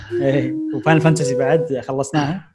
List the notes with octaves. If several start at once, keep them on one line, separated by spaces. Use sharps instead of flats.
F4
D#4
F#4
B4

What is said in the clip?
إيه و Final Fantasy بعد خلصناها.